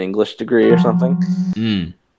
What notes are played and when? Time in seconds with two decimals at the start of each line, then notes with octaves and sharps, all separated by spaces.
0.63 F#4
0.70 F3
0.77 F#3